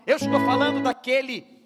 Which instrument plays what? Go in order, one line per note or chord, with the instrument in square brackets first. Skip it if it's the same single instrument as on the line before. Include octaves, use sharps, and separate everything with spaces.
[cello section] A2 B4 [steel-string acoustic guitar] C#4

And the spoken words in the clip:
Eu estou falando daquele